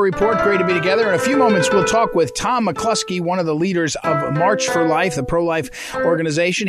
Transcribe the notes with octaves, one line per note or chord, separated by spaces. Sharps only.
D4
E4
E4
F4
E4
G4
A4
B4
C4
A4
C5
B4
A4
B4
A4
E4
C4
B3
C4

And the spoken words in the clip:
Report. Great to be together. In a few moments, we'll talk with Tom McClusky, one of the leaders of March for Life, the pro life organization.